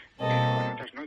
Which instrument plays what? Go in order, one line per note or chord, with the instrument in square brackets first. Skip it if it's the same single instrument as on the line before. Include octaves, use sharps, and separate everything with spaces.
[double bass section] B2 [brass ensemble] G3 A#3 C4 [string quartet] A4 [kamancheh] D#5